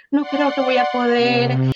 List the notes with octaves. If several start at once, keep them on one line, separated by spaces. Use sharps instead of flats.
D5 F#5 C6
C3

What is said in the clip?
No creo que voy a poder,